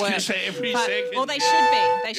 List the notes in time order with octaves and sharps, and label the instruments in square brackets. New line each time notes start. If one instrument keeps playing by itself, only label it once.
[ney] B4
[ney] B4 [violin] A5